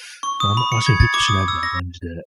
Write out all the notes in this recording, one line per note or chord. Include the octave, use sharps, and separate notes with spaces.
C#6
D#6
B5
C#7
G#6
A6
D6
D#6
E6
A#6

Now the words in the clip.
まあ、足にフィットしないみたいな感じで、